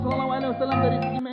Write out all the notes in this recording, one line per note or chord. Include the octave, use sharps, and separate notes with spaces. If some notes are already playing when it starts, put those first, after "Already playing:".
Already playing: G2 D#3 A3
D#5
F5
G2 D#3 A3 F5
G5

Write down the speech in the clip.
sallallahu alaihi wasallam dari segi